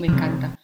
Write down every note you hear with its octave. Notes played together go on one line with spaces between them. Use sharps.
C3 F3 C4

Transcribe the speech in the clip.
me encanta.